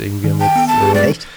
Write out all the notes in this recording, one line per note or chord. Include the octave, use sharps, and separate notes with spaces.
D#3
G5 A5
B3
A5
G4 G#4
G#3 D5